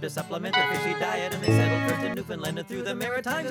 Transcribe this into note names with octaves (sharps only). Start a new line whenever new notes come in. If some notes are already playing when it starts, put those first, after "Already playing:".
G#4 F#5 B5
A2 C#4 D#5 E7